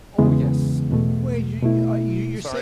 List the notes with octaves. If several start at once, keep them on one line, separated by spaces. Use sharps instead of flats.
E2 C#3 E3 G#3 B3
E2 B2 A3
B2 A3 E4